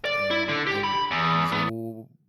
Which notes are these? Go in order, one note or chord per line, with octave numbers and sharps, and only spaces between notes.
D5
E4
D3
G4
B5
E2
B3